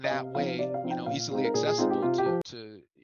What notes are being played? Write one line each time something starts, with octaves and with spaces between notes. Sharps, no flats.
D#5
C3 F5
F3 C4 D#4 F5
C3 D5
F5
F3 C4 D#4
G5
A#2 F5
G#3 C4 D#4
A#4
A#2 G#4
G#4
G#3 C4 D#4 F4
G4
C3 F4
G4
F3